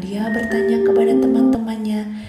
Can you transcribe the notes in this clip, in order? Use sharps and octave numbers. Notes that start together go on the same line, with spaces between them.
A3
A#6
G4 A6
G4
C4
C4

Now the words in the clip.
dia bertanya kepada teman-temannya